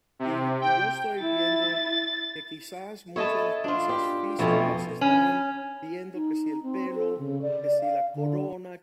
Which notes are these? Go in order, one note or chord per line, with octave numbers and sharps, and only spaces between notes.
C3
G5
E4 A6
E4 A4 C#5 D#5 A5
D4 F4
G4
F2 B2 A3 C#4
C#4
D#4
C4
A4
C#3
D5
F5
D3